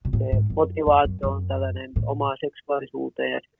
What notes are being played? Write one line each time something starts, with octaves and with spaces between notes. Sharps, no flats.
B2
A2
G#2
F#2
F2
F#2
F#2
A2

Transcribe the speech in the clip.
se motivaatio on tällainen omaan seksuaalisuuteen ja